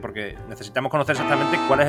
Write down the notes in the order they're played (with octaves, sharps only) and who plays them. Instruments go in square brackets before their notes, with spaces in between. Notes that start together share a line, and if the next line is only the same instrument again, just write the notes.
[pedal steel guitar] B3 G4 D#5 [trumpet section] C#4 D#4 A4 [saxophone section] E4